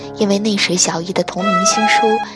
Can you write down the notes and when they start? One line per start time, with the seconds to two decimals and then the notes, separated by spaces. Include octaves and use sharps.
1.41 E5
1.76 G#5